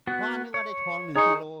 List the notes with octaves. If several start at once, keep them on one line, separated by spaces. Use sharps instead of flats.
B3 F#4
C#5
D#4 G#4 C#5 C#6